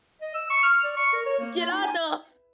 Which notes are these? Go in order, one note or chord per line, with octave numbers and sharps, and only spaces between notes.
D#5
E6
C#6
F6
D5
C#6
A#4
C#5
A#3
F4
D#4
G#5